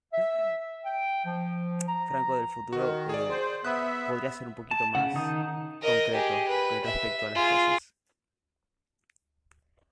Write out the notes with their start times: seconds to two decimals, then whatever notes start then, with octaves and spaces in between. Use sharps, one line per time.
0.13 E5
0.85 G5
1.25 F3
1.88 A#5
2.73 D#3 F#4
3.09 G#4 D5
3.29 C5
3.65 B3 E5 B5 D#6 F#6
4.71 A5
4.95 C#3 F#5
5.15 D#3 D#4 D#6
5.82 A#4 D#5
6.14 G4 G#4
6.49 B4
6.85 E5
7.35 F4 G#4